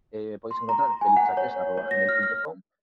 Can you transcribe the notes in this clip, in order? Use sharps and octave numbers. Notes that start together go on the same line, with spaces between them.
C6
A#5
G#5
F#5
C#5
C#5
A#6
F6
F6